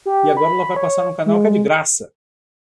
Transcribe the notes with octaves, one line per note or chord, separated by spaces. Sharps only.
G4
B5
C#5
G#3